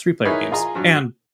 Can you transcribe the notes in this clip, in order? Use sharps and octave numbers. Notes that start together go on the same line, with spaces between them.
D#4 E4 G#4 A#4 B4 C#5
F4 G#4 D#5 A#5
G2 F#3